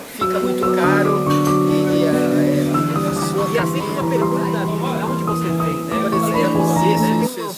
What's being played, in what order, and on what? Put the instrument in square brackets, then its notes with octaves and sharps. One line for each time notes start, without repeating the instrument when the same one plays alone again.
[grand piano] F#3 E6
B3
F#3 E6
D3 D#6
D4 D6
D3 C#6
F#3 D6
D4
D4
B3
D3
D3
E3 E6
G3 D#6
D#6
E3 D6
G3 C#6
E3 C6
E3 B5
E3 A#5
G3 C6
E3 B5
E3 C6
A#3 B5
E3 C6
E3 D#6
E3
D#6
E3
A3 D6
E3 C#6
D4 B5
E3 G#5
E3 A#5
A3 A#5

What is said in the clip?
fica muito caro e, e a, é, o deslocamento. E é sempre uma pergunta, de onde você vem, né? Por exemplo, Quem é você, isso, né? Isso, tem um, isso.